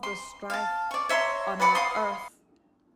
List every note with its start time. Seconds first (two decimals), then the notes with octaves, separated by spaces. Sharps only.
0.03 C6
0.50 F5 A5
0.91 D5 C#6
1.09 C#5 E5 A#5 C6
1.60 B4 D5 F#5 B5
1.75 F5 F#5 C6 D#6